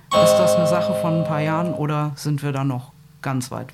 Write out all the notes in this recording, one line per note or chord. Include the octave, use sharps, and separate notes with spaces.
G#2 D#3 C4 C#6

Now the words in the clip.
Ist das eine Sache von ein paar Jahren oder sind wir da noch ganz weit